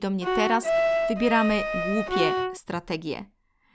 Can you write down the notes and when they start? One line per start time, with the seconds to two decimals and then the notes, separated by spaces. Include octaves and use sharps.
0.24 F#4
0.65 E5
1.21 D#5
2.10 F#4